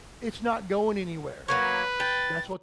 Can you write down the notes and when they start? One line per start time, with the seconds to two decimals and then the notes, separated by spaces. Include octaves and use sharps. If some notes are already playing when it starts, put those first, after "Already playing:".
1.48 F#3 A#3 C#4 B4 G#6
2.00 G5 A6